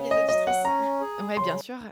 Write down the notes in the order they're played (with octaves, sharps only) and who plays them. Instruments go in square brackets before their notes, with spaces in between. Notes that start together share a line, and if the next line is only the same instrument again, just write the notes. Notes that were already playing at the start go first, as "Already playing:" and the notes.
Already playing: [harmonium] C#3
[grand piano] D#5
[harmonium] F#3 [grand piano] D#5
[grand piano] F#5
[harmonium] C#4 [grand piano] A#5
[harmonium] G#4
[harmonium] C#3 [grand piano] C6